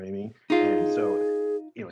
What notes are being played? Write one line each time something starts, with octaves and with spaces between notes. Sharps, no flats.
D#4 F4 G#4